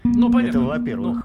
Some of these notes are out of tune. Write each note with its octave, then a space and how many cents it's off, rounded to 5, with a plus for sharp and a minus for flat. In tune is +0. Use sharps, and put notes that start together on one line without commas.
A#3 +40
A#3 +25